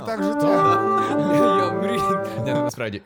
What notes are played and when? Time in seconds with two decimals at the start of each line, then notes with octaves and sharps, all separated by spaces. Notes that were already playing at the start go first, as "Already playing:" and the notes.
0.18 D4
0.32 D4
0.48 G4
0.63 A2
0.78 G4
0.93 A2
1.09 D4
1.25 D4
1.39 G4
1.55 A2
1.70 G3
1.86 G4
2.01 G3
2.16 A2
2.32 G3
2.47 D4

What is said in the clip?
так життя. Я, я мрію. Ні, не насправді.